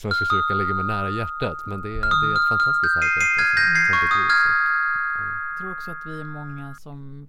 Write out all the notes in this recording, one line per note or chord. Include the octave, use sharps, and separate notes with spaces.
F6
D#6
F6
D#6
F6
F6
G6
C7 D#7
C7 D#7
F6 G#6
G6 A#6
G#6 C7
C#6
D#6
F6 G#6